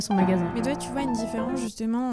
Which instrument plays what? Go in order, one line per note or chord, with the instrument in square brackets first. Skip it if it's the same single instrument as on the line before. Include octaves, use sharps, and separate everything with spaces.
[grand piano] G5
C2 A#2 F3 A5
A#1 A#2 F3
E1 E2 E3 A#5
A5
E5
A#1 A2 E3 C5
F4